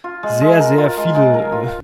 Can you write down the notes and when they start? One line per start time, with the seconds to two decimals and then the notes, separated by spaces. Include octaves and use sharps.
0.04 F4
0.23 G#3
0.41 G#3
0.60 A#4
0.78 F4
0.97 G#3
1.15 G#3
1.34 A#4
1.52 F4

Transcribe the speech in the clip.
sehr, sehr viele äh,